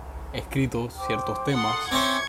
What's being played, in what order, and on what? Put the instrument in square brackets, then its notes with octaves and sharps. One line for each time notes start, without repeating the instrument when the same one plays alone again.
[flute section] C5 G5 D6
[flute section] A4 D#6 [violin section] F#5 C6
[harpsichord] C4 C#4 C5 [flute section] E5 D6 [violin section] C#6 G#6